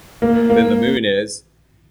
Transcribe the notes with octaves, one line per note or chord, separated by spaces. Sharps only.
A#3
A#3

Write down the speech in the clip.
than the moon is,